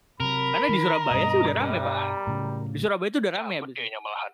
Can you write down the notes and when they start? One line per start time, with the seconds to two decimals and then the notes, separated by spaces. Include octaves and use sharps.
0.20 C3 F#3 A#4 B5
0.69 D#3
1.11 G2 B2 D#5
1.61 G3
2.27 A2 C#3 F#3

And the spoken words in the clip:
karena di Surabaya sih udah rame pak di Surabaya itu udah rame ya kayaknya malahan